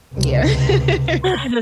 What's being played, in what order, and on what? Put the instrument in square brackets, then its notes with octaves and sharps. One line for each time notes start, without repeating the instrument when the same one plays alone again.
[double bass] C#2 C3